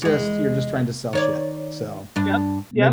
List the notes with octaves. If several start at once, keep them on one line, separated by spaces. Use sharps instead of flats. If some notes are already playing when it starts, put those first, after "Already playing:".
E2 G#3
D#3 C#5 D5
G2 D4